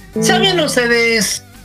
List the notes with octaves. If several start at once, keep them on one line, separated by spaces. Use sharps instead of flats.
E3 A3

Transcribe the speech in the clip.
¿saben ustedes